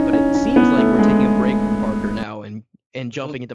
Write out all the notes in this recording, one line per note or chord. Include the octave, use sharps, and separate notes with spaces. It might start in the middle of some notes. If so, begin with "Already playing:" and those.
Already playing: C#4 D#4
C#4
C#4
B3
A3
G#3